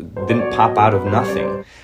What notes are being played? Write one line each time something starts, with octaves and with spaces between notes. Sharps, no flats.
B2 C5
D5
F#3 C#5
B2 D#5
A#4
F#3
B4
G3 C5
C#5
C#3 D5
C5